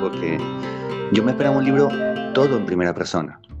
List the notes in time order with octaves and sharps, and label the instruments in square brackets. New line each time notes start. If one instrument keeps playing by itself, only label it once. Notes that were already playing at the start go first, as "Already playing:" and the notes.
Already playing: [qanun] G3 C4
[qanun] C3 [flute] F4
[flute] D#4
[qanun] G3 C4 [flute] F4
[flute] G4
[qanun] C3 [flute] A4
[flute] A#4
[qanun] G3 C4
[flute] A#4
[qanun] A3 [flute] C5
[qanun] C4 G4 [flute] D5
[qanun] A3 [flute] F5
[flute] G5
F5
[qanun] C4 G4
[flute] D#5
[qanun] A3 [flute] F5
[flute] D5
[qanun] C4 G4
[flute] C5